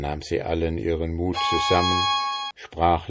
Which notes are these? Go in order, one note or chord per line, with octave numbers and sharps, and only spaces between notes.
G#5 C#6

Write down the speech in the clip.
nahm sie allen ihren Mut zusammen, sprach